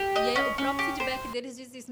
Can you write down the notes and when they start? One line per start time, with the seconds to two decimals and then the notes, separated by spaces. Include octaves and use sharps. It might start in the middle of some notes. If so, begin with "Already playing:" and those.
Already playing: G4
0.16 D#5
0.36 C#4
0.58 C#4
0.79 G4
1.00 C5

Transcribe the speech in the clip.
e aí, o próprio feedback deles diz isso.